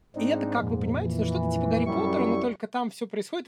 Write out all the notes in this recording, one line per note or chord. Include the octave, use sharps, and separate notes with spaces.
G#2 C4 D4 D#4
F2 A#2
E3
F#2 G3 E4 C#6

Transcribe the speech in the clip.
И это, как вы понимаете, ну что-то типа Гарри Поттера, но только там все происходит.